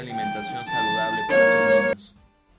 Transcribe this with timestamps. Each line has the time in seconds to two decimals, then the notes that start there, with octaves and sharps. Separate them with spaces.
0.12 G5
0.69 A5
1.30 A#3 C#5